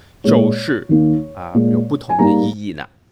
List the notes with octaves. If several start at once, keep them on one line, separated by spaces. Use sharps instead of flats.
A#2 G#3 C#5
D#2 D#3 A#3
A#2 G#3
G#5
G#2 G3 A#3 A#5